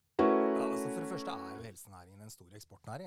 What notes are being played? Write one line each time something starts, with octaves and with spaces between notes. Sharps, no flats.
A3 C#4 E4 F#4 A#4 B4